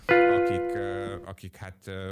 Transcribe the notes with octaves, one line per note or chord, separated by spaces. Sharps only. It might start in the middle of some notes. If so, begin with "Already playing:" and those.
F4 B4